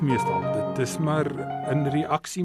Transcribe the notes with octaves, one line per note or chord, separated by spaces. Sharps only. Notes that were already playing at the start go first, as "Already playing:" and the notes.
Already playing: F#2
A#4
C#3
A#4
C#3 D#5
F#2
F2
C#3
C#3 F5
F#5
F2 D#5
F5
F2 F#5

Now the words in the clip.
meestal, dit is maar in reaksie